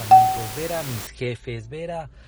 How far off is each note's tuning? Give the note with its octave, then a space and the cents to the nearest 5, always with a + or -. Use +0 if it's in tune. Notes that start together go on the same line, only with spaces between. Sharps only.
F#5 +40